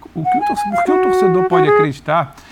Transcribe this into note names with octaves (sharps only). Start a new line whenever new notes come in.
F#5
G#5
G#5
F5
F#4
F#4
G#4